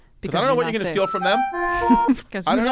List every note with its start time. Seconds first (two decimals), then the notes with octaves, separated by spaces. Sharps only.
0.97 E6
1.21 G5
1.53 F4
1.81 A#4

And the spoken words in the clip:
because I don't know what you're going to steal from them. Because I who don't know.